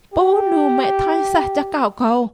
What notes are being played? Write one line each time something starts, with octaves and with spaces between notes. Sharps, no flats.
G4